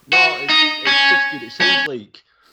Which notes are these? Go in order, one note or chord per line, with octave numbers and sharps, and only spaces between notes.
F#4
D#4
C#4
C#4